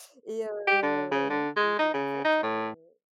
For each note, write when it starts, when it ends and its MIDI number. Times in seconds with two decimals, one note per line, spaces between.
0.67 0.81 67
0.82 1.05 50
1.11 1.26 49
1.30 1.49 50
1.56 1.78 56
1.79 1.90 63
1.94 2.20 49
2.24 2.40 63
2.43 2.70 45